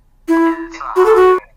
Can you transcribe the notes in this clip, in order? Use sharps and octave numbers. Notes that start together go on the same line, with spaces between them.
E4
F#4
A4
F#4